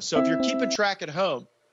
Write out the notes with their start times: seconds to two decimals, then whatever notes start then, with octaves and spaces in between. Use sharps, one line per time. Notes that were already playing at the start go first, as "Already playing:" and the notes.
0.15 C4 E4 E5
0.40 C4